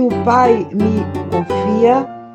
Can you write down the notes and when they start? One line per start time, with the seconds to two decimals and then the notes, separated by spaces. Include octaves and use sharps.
0.10 F#2 D3 G3 E4 G4
0.45 F#4 A4
0.79 F#2 D3 G3 E4 G4
0.97 D4 F#4
1.15 D4 F#4
1.32 F#4 A4
1.50 F#2 D3 G3 G4 B4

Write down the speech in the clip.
o Pai me confia